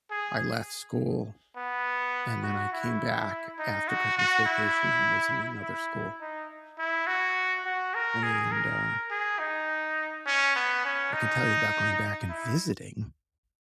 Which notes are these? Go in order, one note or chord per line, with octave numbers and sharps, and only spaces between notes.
G#4
B3
F#4
E4
D#4
F#4
F#4
E4
E4
D#4
E4
F#4
F#4
A#4
G#4
A#4
G#4
D#4
C#4
B3
C#4
D#4
E4